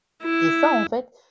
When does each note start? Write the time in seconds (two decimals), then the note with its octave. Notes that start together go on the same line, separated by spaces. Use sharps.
0.23 E4